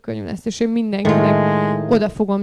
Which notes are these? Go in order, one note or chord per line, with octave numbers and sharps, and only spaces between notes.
A2 D#3 G#3 A3 F4